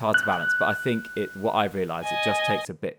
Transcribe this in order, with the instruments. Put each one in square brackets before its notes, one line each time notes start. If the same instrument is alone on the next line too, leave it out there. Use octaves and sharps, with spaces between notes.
[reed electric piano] F#6
[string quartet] D#5 G#5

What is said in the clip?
hard to balance but I think it what I've realized it just takes a bit